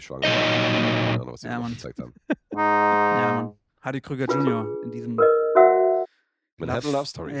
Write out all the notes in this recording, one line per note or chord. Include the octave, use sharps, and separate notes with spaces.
A#2 F#3 D#4 D#5
G#2 D#4
D4 F4 B4
G#4
A#4 B4 D#5
F#4 C5 C#5 E5 F#5 E6